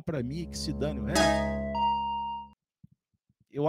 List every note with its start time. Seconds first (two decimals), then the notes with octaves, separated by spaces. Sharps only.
0.11 C#2
1.15 D#4 E5 G#5
1.75 A#5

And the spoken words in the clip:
para mim e que se dane o resto, eu